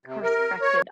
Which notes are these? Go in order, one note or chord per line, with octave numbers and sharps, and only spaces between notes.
C3
A#4
C#5